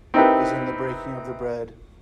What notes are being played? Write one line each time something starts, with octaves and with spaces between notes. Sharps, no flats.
C4 D#4 E4 G4 A#4 B4